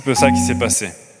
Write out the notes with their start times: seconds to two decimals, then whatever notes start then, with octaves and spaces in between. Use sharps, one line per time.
0.16 F#2 F#3 B3 G#5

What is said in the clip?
peu ça qui s'est passé.